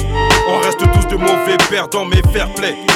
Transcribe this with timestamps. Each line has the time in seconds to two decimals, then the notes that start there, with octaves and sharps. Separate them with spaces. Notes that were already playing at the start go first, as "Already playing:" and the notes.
0.11 A4 A#5
0.78 F4 F5
1.19 F4 E5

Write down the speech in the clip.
On reste tous de mauvais perdants, mais fair play.